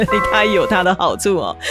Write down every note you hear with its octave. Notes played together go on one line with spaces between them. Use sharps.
C5 E5 C#6